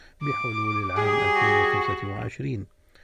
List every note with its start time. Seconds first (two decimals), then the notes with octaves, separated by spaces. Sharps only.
0.22 D6
0.96 G3 G4 G#4
1.34 F#4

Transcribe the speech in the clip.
بحلول العام 2025